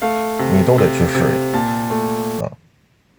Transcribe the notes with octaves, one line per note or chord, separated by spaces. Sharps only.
A3 F5
C3
C3
C3
A#2 A5
A3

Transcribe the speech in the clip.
你都得去适应，啊，